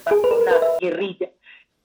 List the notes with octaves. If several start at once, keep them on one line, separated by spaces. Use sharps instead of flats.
G#4
B4
A#4
B4
E5